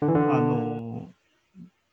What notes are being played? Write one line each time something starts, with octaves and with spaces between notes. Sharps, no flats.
D3
E3
D3